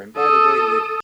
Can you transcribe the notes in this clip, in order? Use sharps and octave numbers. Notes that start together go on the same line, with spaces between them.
A4 D#6